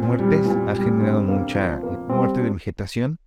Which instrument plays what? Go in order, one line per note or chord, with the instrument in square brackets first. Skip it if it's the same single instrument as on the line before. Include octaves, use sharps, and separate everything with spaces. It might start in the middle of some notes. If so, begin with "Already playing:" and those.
Already playing: [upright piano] A#2 [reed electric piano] C4
[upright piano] G3
A#2
G3
[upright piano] D3 [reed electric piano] C4
[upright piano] A#3
F3
A#3
[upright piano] G3 [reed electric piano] C4
[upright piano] D4